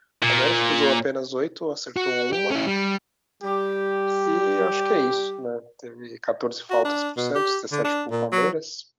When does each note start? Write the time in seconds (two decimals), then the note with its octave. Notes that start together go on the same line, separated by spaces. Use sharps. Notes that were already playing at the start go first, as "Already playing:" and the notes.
0.22 A#2
1.96 F#4
2.33 G4
2.51 C#4 E4
2.67 G3
3.42 G3 G4
6.70 F#4
6.85 D4
7.17 B2
7.35 G4
7.72 D3
7.84 D4
8.11 A#2
8.32 F#3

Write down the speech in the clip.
Palmeiras cruzou apenas 8, acertou uma. E acho que é isso, né? Teve 14 faltas para o Santos, 17 para o Palmeiras.